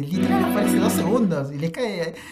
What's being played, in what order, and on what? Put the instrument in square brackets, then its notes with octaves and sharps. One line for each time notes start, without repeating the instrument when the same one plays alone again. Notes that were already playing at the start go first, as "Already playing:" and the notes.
[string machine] G2 F#3 B3 E4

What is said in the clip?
Literal aparece dos segundos y les cae